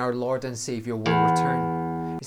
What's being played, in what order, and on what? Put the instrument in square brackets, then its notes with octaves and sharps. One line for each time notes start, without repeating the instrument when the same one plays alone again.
[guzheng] E2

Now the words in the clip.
our Lord and Saviour will return. It